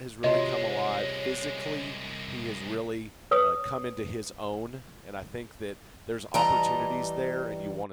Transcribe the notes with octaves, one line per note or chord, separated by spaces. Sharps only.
C2 C3 G#3 F4 F#4 C#5 D#5
B4 C#5 D#6
E3 G3 D#5 A5 A#5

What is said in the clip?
has really come alive. Physically, he has really uh, come into his own. And I think that there's opportunities there, and you want